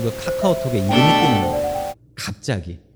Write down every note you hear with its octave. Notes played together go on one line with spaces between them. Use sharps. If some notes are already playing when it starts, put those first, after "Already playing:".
Already playing: C5
C5
E5
B2 A3 D4 A4 G5
A5
G5
F#5
G5
C5
D5
F#5
G5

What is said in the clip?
그 카카오톡에 이름이 뜨는 거예요. 갑자기.